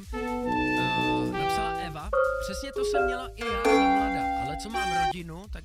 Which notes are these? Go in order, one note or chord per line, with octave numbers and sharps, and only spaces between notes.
B3 A4
B1 A5
B1
E3 G4
C5 C#5 C#6 D#6 F6
G#4
G4 D5 F5 F6 E7
A#3
C#4 A4 B4 F5 G5
F#4 G5